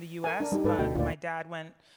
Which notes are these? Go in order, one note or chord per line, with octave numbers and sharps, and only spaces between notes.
A#4 G#5
D4 A#4
G3 D#4 G4
G#2 A4 B4 D5
D2 B2 A3 G5
D2 A#2 D#3 F4 D5